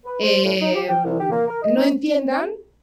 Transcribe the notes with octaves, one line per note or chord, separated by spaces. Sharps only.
B4
C5
A2
D#4
G4
G5
C2
G4
A#3
A#4
D#5
D#4